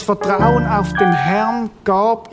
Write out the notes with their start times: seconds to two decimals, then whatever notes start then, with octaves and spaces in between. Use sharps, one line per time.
0.21 G#4 D5
0.39 D2 F3 D4 B5 G6
0.95 F#5 G5 D6 G6 G#6